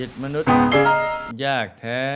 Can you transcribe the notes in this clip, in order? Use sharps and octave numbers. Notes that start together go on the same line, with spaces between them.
C#2 G#2 B3 G5 B5 D#6
C#3 G#4 D5 E6 C7 G7
D#5 A#5 F6